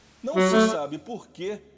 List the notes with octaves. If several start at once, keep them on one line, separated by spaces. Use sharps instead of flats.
F#3
A3